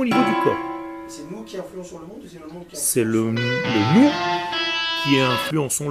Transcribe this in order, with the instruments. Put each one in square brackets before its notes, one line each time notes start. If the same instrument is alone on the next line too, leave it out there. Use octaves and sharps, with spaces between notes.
[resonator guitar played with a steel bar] F3 E4 C#5 G5
[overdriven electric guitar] B4
A2
F4 A5
E4
B1 C#5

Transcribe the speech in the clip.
au niveau du corps. C'est nous qui influons sur le monde ou c'est le monde qui influence C'est le nous qui influençons